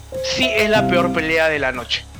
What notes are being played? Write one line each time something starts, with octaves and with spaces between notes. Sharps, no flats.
C5
E5
C3 G3 C4 E4 F5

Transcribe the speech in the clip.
sí es la peor pelea de la noche.